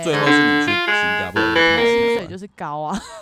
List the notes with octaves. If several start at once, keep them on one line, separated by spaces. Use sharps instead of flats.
G#2
D3
F4
G#3
A2
E3
A#3